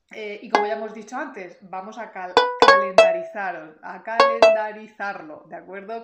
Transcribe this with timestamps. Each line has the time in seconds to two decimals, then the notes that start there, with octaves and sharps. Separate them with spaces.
0.55 G#4
2.37 B4
2.62 B4
2.68 C#5
2.98 E5
4.20 C#5
4.42 E5